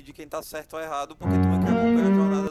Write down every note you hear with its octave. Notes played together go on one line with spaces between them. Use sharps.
F#2
A#3
G3